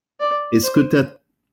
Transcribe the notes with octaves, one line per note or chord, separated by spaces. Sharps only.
D5
C5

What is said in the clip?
Est-ce que tu as